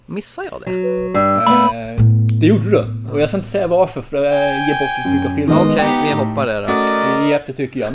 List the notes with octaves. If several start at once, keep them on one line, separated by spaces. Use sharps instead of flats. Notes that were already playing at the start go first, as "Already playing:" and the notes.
F#3
B4
G2 E6
A3 B3 B5
A2 B3
G5 G#5
F#2
D#3 G#3 B3 D#5
B3 D#4 G4 G5
A2
A3 C#4 F#4 A#4 D5 D#5